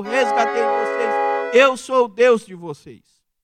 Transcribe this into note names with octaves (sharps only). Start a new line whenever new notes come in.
C#4 G#4 F#5 B5
E5 G#5
C#5 F#5
B4 E5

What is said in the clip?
resgatei vocês, eu sou o Deus de vocês.